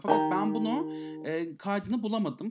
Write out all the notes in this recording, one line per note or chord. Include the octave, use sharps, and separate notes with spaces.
D#3 G4 A#5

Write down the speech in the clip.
Fakat ben bunu e, kaydını bulamadım.